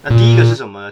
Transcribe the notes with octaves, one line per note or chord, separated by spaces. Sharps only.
A#2